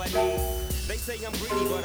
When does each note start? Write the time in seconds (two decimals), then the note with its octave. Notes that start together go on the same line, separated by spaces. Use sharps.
0.13 F#4 A#4 E5 G5 A5
1.50 B3 G4 G#4 D#5 C6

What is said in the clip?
a need. They say I'm greedy, but